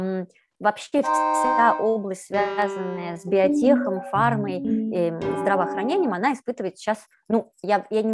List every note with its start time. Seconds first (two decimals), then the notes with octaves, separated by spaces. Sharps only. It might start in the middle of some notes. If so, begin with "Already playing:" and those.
1.03 D#4 C5 G5
2.34 G3
3.27 G4
3.44 D4
3.62 B3
3.80 C#5
3.96 G5
4.15 C#3
4.45 C#4
4.65 A3
5.22 C#3 G3 D4 B4